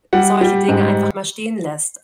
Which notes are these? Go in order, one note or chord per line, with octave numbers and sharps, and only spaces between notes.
G3 F#5
G3
G#2